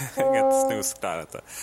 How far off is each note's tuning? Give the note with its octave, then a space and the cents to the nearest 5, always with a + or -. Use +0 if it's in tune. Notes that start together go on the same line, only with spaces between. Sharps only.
C4 +40